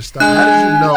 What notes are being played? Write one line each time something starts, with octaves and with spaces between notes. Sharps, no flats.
G#3 D4 G#5 F#6